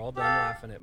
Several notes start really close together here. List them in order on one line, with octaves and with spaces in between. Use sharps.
G4 A4 F5